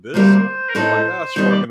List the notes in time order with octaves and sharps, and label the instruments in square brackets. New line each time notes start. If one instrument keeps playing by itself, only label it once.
[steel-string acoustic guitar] D2 C3 G3 A#3 [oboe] C5
[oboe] A#4
[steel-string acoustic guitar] A2 A3 D#4 A4 [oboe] C5
[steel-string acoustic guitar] D#2 D#3 G3 C4 [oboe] C5
[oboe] D5